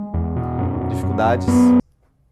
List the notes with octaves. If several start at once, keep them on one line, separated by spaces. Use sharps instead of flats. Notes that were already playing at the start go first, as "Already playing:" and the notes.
Already playing: G#3
E2
B2
F#2
F#2
F#2
F#2
F#2 B3